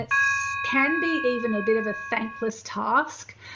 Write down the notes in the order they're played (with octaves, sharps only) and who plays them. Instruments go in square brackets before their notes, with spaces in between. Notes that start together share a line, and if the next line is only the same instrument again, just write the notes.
[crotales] C#6 G#6 D#7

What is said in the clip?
it can be even a bit of a thankless task.